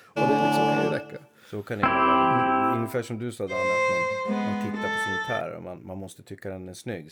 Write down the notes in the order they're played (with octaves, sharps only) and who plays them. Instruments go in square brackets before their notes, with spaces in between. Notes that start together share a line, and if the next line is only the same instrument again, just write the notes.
[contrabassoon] A2 [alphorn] D3 [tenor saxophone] D4 [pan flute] G#5
[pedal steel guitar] C4 E4 G4
[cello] C5
G#3 B3
A4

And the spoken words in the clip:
Och det liksom kan ju räcka. Så kan det vara väldigt Mm. mycket. Ungefär som du sa Danne, att man, man tittar på sin gitarr och man, man måste tycka den är snygg.